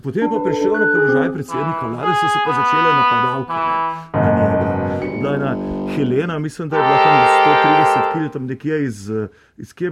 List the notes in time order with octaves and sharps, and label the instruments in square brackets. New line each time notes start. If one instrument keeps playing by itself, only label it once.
[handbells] D4
B4
A4
D4
F#6
G#4
C4
[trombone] E3
G#4
B3
E3
[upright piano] F#1 G#2
[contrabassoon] B2
[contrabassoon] G1 [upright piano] C#7
[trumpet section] G#3 G4 A4 A#4 C5 G5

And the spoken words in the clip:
Potem je pa prišel na položaj predsednika vlade, so se pa začele napadalke ne? na njega. Je bila ena Helena, mislim, da je bila tam 130 kg, tam nekje iz, eh, iz kje je